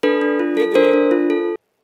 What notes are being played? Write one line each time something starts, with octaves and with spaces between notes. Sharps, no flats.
D4 A4 B4
D4
F4
A4
D4 A#4 C5
D4
F4
A4